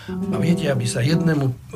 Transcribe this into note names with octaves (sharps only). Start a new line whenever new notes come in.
F#3
G3
E3 F#3
E3 F#3